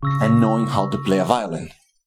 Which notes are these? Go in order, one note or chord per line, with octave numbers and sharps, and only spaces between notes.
C#3 C#6 E6 A#6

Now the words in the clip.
and knowing how to play a violin.